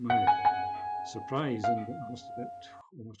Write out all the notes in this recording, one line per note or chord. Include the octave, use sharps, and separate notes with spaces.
F#5
G#5
G#5
F5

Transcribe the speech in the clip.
my surprise and almost a bit almost